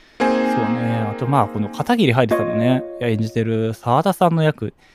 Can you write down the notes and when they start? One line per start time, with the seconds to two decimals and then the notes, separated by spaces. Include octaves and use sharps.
0.20 A#3 C4 D#4 G#4 C5 G#5
2.31 F4 C#5 D#5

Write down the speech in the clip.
そうね。あとまあ、この片桐はいりさんのね、演じてる沢田さんの役、